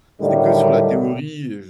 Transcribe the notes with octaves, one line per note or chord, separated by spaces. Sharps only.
A2 D3 D#3 F#3 G3